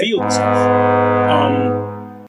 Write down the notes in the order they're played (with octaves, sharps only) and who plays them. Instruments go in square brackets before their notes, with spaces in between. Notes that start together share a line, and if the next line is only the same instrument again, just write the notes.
[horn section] G#2 B3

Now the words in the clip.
field and stuff. Um,